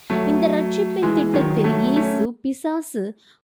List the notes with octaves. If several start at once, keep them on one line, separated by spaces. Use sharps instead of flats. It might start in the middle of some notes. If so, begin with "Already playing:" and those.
F#3 A3
E3 G#3
D#3 F#3
F#3 A3
A3 C#4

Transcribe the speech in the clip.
இந்த ரட்சிப்பின் திட்டத்தில் இயேசு பிசாசு